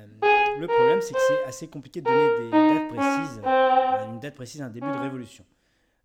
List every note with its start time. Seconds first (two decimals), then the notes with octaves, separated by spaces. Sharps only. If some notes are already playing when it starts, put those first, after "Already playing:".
0.23 G#4
0.69 A#4
1.14 C5
2.06 A#4
2.53 D#4
2.98 C#4
3.44 C4
4.82 C#4